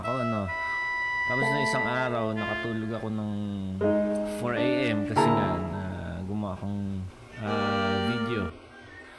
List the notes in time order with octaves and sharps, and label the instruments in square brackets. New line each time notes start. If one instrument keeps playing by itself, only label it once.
[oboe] E5
B5
[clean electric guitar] A3
[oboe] F4
[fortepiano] G#3 D#4
D4
D2 A#3 E4 G#4 A5 A#5
[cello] A#3 [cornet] G4 [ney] A#4 [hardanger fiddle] D5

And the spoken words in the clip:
ako ano tapos na isang araw nakatulog ako ng 4 a.m. kasi nga uh, gumawa akong uh, video